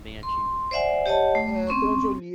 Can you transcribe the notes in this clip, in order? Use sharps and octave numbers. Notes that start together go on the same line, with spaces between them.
C6
C5 D5 E5 F#5 G#5
G4 C#5 D#5 F#5 A5
A3
C4 C#4 C6 C#6